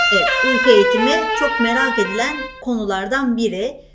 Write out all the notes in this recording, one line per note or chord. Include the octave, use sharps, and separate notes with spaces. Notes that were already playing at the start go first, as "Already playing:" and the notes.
Already playing: F5
C5
B4
A4
A#4
C5